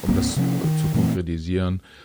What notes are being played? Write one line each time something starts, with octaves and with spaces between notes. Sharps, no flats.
C2 G2 A#3 C4
C3 F3 C#4
D#3
A#2 E3 A3 C4